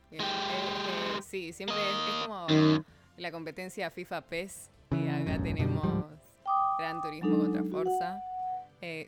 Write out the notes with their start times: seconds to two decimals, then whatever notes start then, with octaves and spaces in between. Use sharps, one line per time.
0.20 G#3 G4
1.68 A#3 D#5
2.49 F#2 D#3
4.92 C#3 E3
5.27 E1 A1 F#2
5.58 F#2 B2 D3 G3
5.83 D1 G#2 F3 G3
6.46 G5 D6 D#6
7.21 F#3 G#3 D4 D#4 A4
7.72 F#4
7.86 F#5